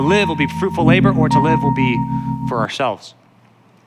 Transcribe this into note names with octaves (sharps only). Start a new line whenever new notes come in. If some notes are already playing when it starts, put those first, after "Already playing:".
Already playing: F2 E3 A3 A#5
C2 C3 E3 A3 C4
A#5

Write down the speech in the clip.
live will be fruitful labor or to live will be for ourselves.